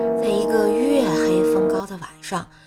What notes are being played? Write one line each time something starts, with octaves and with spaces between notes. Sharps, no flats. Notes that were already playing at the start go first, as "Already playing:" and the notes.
Already playing: F#2 E3 A#3 E5 F#5
D#3 G#3 C#4
D#3 A#3 D#4
C#5
D#5
G#2 E3 B3 E4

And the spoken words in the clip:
在一个月黑风高的晚上，